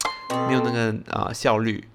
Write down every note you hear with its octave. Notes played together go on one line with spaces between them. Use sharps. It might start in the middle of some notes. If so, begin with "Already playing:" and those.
C6
B2 C4 A4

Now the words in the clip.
没有那个啊、效率？